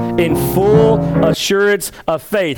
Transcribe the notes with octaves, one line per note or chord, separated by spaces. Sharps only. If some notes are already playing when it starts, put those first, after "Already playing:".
Already playing: A#2 F3 A#3
C#2 C3 F3
E1 E2 C#3
E3 G#3 C#4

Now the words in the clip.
in full assurance of faith.